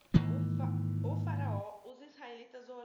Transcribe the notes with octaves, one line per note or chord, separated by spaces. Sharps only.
G#2 D#3 E3 A#3